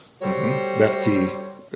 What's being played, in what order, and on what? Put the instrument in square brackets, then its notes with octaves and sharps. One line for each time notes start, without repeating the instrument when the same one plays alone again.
[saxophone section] G3 F#4 A4 C5 C#5